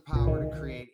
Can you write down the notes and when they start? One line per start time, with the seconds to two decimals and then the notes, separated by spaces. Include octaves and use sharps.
0.13 C2 A#2
0.27 D#3